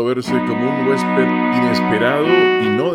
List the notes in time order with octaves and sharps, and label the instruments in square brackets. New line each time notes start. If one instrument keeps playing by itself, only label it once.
[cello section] F#3 B3 D#4
[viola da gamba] F#4